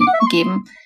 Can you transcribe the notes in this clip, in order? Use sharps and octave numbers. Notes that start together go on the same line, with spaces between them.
D6
F#5
E5
C#6
C6